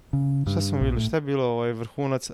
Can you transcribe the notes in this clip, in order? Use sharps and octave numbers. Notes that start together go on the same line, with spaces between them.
C#3
G2
A#1
A2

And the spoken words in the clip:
Šta smo vidjeli? Šta je bilo ovaj vrhunac?